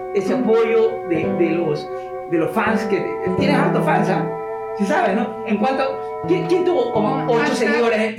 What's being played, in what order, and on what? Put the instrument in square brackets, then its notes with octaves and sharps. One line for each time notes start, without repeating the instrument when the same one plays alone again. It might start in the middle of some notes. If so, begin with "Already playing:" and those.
Already playing: [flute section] F#4 C5 F#5
[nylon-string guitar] A3
G3 B3
[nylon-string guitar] G3 B3 [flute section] A4 E5 G5 B5
[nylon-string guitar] F#3
E3 G3
[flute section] A4 D#5 F#5 B5
[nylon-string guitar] E3
D#3